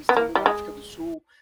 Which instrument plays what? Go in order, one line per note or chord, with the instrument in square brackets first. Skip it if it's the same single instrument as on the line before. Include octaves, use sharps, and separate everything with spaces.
[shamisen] B3
A#3
G3
G#3